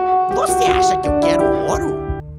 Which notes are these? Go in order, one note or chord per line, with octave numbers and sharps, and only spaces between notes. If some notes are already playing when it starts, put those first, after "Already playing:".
Already playing: F#4
G4
F#4
F#4
D4
E4
G4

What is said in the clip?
Você acha que eu quero ouro?